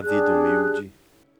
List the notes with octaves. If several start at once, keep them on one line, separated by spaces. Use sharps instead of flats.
D4 G4 G#4 F#6